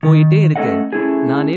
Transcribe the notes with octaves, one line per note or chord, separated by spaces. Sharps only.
D#3
A3 C#4 A4 D#5 F#5
A3 C#4 E4 G#4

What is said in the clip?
போயிட்டே இருக்கு. நானே